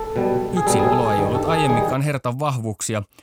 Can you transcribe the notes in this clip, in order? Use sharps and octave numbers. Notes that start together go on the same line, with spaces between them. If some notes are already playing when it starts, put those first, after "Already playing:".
Already playing: A4
B2 G3
G#4
B2 G3 A4
G#4
A4
G#4
G2 D#3 G3
A4
G#4
D#3 G3 G#4